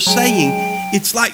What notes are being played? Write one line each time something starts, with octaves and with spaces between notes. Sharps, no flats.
F#3 G#3 G5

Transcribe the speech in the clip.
saying, it's like